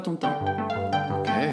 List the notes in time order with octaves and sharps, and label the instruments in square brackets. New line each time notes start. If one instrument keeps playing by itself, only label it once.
[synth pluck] D3 G5
G2
G5
A3
F5
G2
D3 G5
G2
A3 G5